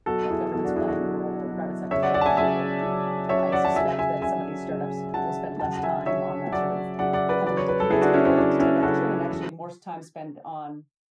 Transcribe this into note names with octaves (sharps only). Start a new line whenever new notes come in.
B2 F#3 F#4 A4
E4 G#4
B2 F#3 F#4 A4
D4 F#4
E4 G#4
F#4 A4
B2 F#3
B2
F#3
C#3 F#3 C#5 E5
D5 F#5
D5 F#5
A5
E5 G#5
C#3 F#3 E5 G#5
C#3 F#3
C#3 F#3 C#5 E5
D5 F#5
A5
C#3 F#3 E5 G#5
E5 G#5
C#3 F#3 E5 G#5
C#3 F#3
C#3 F#3 F#5 A5
C#3 F#3 F#5 A5
F#5
E5 G#5
C#3 F#3 C#5 E5
C#3 F#3 D5 F#5
C#3 F#3 D5 F#5
D5 F#5
B4 D5
C#3 F#3 D5
C#5
B4
A4
C#3 F#3 E4 G#4
D4 F#4
C#4 E4
C#4 E4
C#3 F#3 D4
C#4 E4
C#3 F#3 F#4 A4
C#3 E3